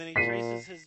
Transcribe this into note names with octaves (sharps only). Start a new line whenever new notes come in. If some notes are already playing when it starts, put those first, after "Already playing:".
A#2 B6 C7 D#7